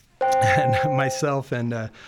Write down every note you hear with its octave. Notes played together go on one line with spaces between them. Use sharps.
C5 G5